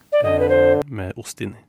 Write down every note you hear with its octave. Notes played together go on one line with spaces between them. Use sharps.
D5
D3 D#5
B4
C5